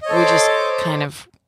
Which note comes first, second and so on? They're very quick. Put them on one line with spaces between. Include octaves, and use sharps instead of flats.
D#5 C#5 A4 C5 D6